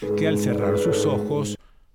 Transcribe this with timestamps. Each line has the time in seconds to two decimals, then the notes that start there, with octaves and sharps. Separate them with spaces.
0.02 G#2 G#4 B4
0.25 G#2
0.48 G#2 B4 D5
0.60 G#4 B4
0.72 G#2
0.84 A4 C#5
0.95 G#2 G#4 B4
1.19 G#2